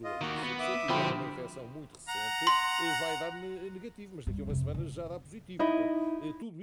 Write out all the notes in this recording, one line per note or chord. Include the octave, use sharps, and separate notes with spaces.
F4 D#5
D#3 A#3 F#4
B3
E5 D6 D#6
D3 F3 F#4 G4 C5 G5 B5
F#5 A#5
C6
G2
F2 C3
D3
D#4 E4 D#5